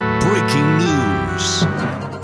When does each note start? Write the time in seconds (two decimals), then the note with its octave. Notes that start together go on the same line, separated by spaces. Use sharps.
0.01 A2 F#3 A3 B4
0.86 F#2 E3 G3 G4
1.28 F#4
1.71 D#3 G3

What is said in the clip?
Breaking news.